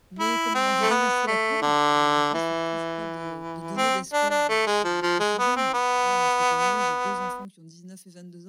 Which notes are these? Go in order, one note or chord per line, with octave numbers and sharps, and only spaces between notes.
E4
C4
A3
B3
A3
D3
E3
C4
D4
D4
A3
G#3
F3
F3
G#3
B3
C4
B3